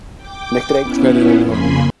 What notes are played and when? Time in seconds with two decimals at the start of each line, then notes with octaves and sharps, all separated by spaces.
0.16 G5 D6
0.79 B3 C#4 E4
1.42 F2 C#3 A#3 G#5 B5 C6